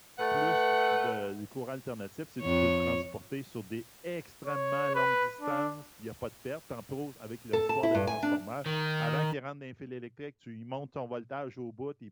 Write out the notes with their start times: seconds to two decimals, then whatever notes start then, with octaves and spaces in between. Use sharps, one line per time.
0.19 A3 B4 F#5
2.41 F2 C#5
4.46 C#5
4.95 B4
5.41 D4
7.53 A4
7.69 A5
7.83 E4
7.95 G2
8.07 G#5
8.23 D4
8.66 D#3